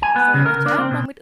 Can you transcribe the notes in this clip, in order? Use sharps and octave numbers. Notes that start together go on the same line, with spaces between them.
G#5
B3
C#3
A#4
D4
C4
B2